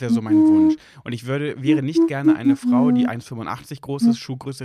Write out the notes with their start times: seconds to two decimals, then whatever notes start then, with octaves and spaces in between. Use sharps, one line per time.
0.09 A#3
0.29 D#4
1.66 D#4
1.95 E4
2.25 D#4
2.45 C#4
2.64 B3
4.01 A#3